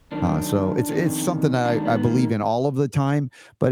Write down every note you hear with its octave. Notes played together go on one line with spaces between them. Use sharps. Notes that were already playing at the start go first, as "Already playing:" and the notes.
F#2 D#3 D4
F2 D#3
G#2 D#3 D4
B3
A#3